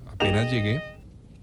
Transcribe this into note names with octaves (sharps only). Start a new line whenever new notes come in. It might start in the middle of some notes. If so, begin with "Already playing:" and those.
A#3 D#4 G4 G#4 D#5 G5 E7 F7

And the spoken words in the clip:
Apenas llegué.